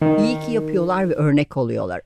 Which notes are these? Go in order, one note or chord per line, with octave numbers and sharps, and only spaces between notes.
D#3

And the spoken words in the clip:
İyi ki yapıyorlar ve örnek oluyorlar.